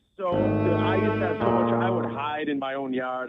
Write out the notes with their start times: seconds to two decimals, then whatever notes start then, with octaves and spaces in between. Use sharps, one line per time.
0.32 G#1 A3
1.40 A#2 G#3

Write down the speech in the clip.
so, I used to have so much, I would hide in my own yard.